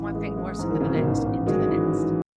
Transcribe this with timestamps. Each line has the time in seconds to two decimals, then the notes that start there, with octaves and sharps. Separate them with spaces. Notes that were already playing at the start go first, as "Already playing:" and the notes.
Already playing: A1 E3
0.15 G#3
0.38 G#3
0.59 G#2 E3
0.70 D#3
0.81 C#3 E3
0.91 B2 D#3
1.02 A1
1.25 A1
1.46 D#3 F#3 G#3
1.69 E3
1.91 E3